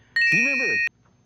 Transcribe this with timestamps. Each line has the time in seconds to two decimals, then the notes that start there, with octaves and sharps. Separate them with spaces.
0.16 A#6
0.22 E7
0.27 D7
0.32 D#7